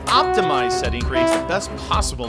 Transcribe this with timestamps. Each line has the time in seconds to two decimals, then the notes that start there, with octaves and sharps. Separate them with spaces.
0.14 F#4
1.15 E4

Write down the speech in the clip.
optimize setting creates the best possible